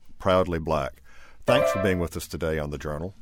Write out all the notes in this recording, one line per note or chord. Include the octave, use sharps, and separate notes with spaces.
C5 D5 E5 D6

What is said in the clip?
Proudly Black. Thanks for being with us today on the Journal.